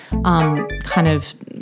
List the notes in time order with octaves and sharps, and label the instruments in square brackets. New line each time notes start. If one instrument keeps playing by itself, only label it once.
[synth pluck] B1 F2 A3
A#4 E5 F#5 G#5 C#6 D6
G#4 D5 B6
G1 A6 D7
C#5 D5 F#5 G5 A5 C#6
F#2 D6